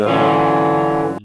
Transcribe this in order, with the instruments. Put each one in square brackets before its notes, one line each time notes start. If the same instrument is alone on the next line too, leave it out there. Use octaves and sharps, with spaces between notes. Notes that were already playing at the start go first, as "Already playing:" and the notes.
[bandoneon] D3 E3 [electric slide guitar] F#3 C#4 F4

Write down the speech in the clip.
А,